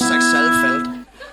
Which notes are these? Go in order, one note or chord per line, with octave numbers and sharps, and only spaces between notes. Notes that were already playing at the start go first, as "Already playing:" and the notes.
B3 E4